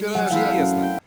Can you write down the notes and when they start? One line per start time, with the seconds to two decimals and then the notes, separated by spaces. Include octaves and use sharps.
0.15 F#3 F#5 G#5
0.31 E3 A3 C4 E4 F5
0.57 F#2
0.82 G5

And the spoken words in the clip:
не интересна.